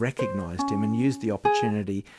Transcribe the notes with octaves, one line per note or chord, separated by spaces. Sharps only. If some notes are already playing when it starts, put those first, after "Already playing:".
C5
C#4
G#4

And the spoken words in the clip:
recognized him and used the opportunity